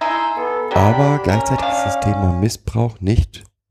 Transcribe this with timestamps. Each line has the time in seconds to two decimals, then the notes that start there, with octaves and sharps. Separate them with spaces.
0.01 D#4 E4 G#4 C6 E6 G6
0.36 B3 A4
0.71 F#3 G3 D4 G4 B5
1.29 C#4 A#4
1.58 D4 F5